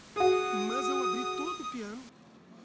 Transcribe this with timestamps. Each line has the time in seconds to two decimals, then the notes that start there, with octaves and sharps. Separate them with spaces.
0.16 F#4 G#4 D#6